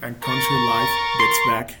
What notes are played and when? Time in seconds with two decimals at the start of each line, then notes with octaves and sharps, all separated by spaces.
0.24 A#4 C#6 A6
1.20 C6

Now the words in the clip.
and concert life gets back,